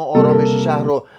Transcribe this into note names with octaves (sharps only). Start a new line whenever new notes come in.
C3 G3 A#3 A4
A#4
A4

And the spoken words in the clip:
و آرامش شهر را